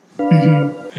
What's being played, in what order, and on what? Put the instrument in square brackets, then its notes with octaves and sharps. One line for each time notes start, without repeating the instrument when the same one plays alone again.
[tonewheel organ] D4 B4 F5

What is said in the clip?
Mm-hmm.